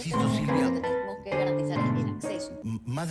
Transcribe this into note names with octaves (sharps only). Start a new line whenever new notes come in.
A#2 D#3 G#3 A3 C4 C6
F2 A#3 C4 B4 G#5 B5
B4 A5
D3 G4 C5 G#5
G#2 B2 D3 A3 C6
D#4 C#5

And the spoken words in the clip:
este momento Silvia. Lo que tenemos que garantizar es el acceso. Más